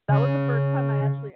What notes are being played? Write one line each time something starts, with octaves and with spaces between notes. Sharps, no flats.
C#3